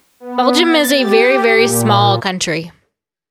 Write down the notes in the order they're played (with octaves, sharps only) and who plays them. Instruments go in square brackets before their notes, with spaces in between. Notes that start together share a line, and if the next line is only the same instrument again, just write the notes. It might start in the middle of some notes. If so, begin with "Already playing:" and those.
[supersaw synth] B3
A6
G4
A#2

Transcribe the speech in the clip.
Belgium is a very very small country.